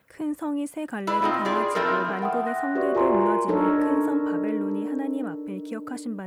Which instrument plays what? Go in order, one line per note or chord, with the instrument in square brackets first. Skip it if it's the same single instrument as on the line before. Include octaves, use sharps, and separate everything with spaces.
[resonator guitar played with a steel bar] E4 B4 D5
C4 D#4 F4
F4 G#4 D5
F3 A3 C4 E4 F4 A#4
[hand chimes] E5 F#5 G5 C6 D#6
F#6 A#6
F#4 G4 B4 D5 E5 C#6
F4 A#4 G#5 A#5 C6
[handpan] D4 D#4 A4 A#4 C#5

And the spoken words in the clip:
큰 성이 세 갈래로 갈라지고 만국의 성들도 무너지니 큰성 바벨론이 하나님 앞에 기억하신 바